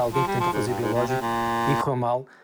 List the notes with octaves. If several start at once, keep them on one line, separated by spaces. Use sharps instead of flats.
F3
G3
F3
G#2
G2
G#2
A#2
C3
A#2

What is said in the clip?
alguém que tentou fazer biológico e correu mal,